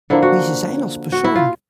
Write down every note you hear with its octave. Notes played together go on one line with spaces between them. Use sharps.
D3 F3 A#3 E4
F#4
F#4
E4
F4